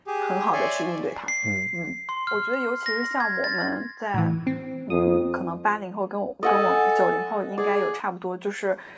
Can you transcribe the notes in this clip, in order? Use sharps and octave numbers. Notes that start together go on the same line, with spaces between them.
G4 G#4
C#5 D5 E5 G#5 C6
C7
C6
F6
A#6
G#6
A6
A2 E3
C4
F2 D#6
A4 D#5 F#5 G#5
G#4 D5